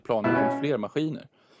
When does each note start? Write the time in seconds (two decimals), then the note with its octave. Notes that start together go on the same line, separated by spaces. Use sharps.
0.24 B2 E4
0.35 C#4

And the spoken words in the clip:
planer på fler maskiner.